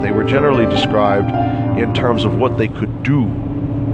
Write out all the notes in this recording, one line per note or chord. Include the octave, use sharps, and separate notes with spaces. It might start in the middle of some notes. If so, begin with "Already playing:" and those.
Already playing: F2 G4
C3 A4
A3 C5
F2 D5
C3 G5
C3
G5
F4
F5
D4
G2
F3
F3
F3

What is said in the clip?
They were generally described in terms of what they could do,